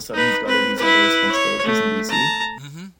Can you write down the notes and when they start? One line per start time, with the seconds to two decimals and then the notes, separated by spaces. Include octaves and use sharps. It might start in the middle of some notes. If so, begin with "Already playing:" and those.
0.14 D#4 B4
0.45 C4 B4
0.78 E4 B4
1.31 C#5
1.64 A3
2.10 A5 A#5